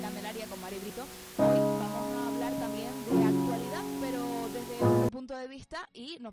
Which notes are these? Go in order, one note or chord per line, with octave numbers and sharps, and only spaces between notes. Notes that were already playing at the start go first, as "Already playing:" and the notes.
Already playing: F#3 B3
C#3 G#3 D#4
C#3 F#3 C#4 F4
A#2 G#3 B3 F4